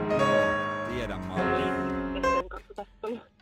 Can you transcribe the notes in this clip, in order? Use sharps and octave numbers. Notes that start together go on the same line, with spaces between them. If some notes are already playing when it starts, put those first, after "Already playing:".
Already playing: A#1 G#2 D#3 G#3
D#5
C#5
F#2 C#3 F#3 C4
C5